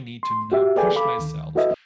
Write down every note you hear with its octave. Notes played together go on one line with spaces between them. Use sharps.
C6
F#4 G4 E5
G#4 A4 B4 D5 G5 G#5
A4 F5 B5 D6
D2 D#3
E4 F#4 A4 B4 D#5 E5